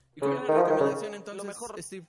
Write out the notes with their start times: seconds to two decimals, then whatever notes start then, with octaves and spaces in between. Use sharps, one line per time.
0.22 C#3
0.48 D#3
0.57 F3
0.69 D#3
0.80 C#3